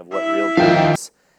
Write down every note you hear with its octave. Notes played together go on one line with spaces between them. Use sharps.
E4 E5
D#3 F3 F5 G5